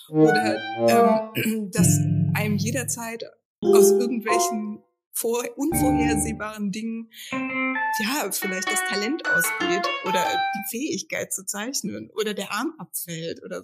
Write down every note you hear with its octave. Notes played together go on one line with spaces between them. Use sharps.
D#3
F#5
A2
G5
A#2
A#3
A3
G#2 D3 E3 F3
G#3 F4 G4
F4 F#4 B4 F5 A#5 C6
D#2 G#2 D3 D4 G5 C#7
C4
C4
A5
F#4
F#4
F#6
A3
F4
C#5
A4
G5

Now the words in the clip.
oder ähm, dass einem jederzeit aus irgendwelchen vor unvorhersehbaren Dingen ja, vielleicht das Talent ausgeht oder die Fähigkeit zu zeichnen oder der Arm abfällt oder